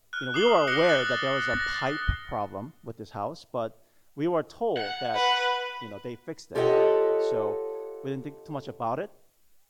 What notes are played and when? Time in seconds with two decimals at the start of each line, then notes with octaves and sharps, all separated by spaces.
0.13 F6 F#6
0.34 D6 D#6 C7 F#7 G7
0.68 F#6 A#6 C#7 F#7 G7
0.89 F#6 A6 F#7 G7
1.50 A6 A#6
4.77 F#5
5.15 B4
6.55 F4 G4 A4 C#5 D#5 F#5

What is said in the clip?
you know, we were aware that there was a pipe problem with this house, but we were told that you know they fixed it, so we didn't think too much about it.